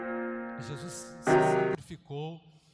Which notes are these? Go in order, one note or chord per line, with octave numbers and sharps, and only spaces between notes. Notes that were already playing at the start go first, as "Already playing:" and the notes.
Already playing: A#2 C4
C3 D#3 F#3